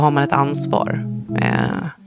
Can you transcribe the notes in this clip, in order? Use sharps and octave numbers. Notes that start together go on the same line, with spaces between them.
E4
C#3 F#3
B2 G#3
B2 G#3 E4
F#4
E4
C#4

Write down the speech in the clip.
har man ett ansvar. Eh,